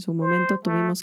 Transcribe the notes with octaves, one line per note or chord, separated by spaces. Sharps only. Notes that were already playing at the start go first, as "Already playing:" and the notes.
C5
A3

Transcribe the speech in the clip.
su momento tuvimos